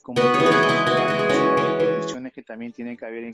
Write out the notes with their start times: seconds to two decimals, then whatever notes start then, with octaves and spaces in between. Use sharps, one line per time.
0.16 B3 F#4 B4
0.34 G#4 C#5
0.40 E3
0.46 B4
0.51 E4 G#4
0.63 G#3
0.69 E4 G#4
0.87 E3 F#4
0.97 G#4
1.08 G#3 F#4
1.19 G#4
1.29 E3 C#4 F#4
1.57 E3 C#4
1.80 E3